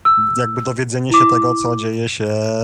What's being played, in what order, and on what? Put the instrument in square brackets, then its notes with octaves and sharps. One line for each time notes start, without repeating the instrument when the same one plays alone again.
[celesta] E6
E4 D6